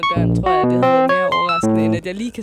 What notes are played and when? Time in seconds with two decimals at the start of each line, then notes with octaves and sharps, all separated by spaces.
0.03 C#6
0.16 A#1
0.46 F#4
0.63 B2
0.82 C4
1.09 C#5
1.32 C6
1.49 E6
1.63 A2